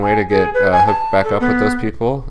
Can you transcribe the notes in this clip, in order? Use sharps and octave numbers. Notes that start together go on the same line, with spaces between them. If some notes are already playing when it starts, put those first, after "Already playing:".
G#5
G#4
B4
G#5
A5
A4
B3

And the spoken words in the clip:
way to get uh, hooked back up with those people